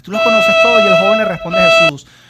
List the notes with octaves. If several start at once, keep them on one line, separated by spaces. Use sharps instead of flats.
E5
E5